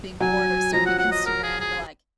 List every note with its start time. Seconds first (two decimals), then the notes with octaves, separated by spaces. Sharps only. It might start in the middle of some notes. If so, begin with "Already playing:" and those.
0.20 F#3 G#5
0.73 F3 A#5
0.86 F#5
0.99 F#5
1.12 D#5
1.26 A#4
1.43 G#4
1.60 G#4